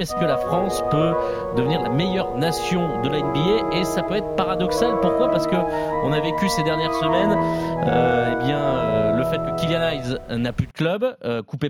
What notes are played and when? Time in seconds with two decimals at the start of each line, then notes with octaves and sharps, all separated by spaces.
0.10 B3 D#5
0.29 C#5
0.44 F#4
0.49 A#2 G#4
0.69 D#5
0.88 A#2 D#5
0.99 C#5
1.11 B4
1.22 F#3 C#5
1.54 A#4
1.65 B3 G#4
2.04 A#2
2.43 A#2 G#4
2.81 F#3
3.21 E4
3.59 D#3
3.98 D#3
4.37 A#3
4.68 B4
4.76 E4 C#5
5.01 D#5
5.15 D#3
5.27 E5
5.53 D#3 G#5
5.73 A#5
5.92 A#3 B5
6.12 A#5
6.31 A#3 B5
6.70 E4
6.86 D#6
6.94 C#6
7.01 B5
7.09 E2 A#5
7.35 B5
7.47 B2
7.77 G#5
7.86 A#3 F#5
8.25 E4
8.64 E2 E5
9.03 B2
9.42 B3